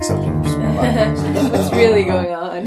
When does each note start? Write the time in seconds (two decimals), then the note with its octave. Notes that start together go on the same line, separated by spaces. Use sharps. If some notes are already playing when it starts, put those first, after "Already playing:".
Already playing: D#4 F4
0.09 G1
0.27 D#2
0.45 D3
0.64 D#2
0.81 D#2
1.00 D3
1.18 F#2
1.36 D3
1.54 F#2
1.72 F#2 F4 G4
1.91 F#2
2.09 F#2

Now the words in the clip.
something. what's really going on?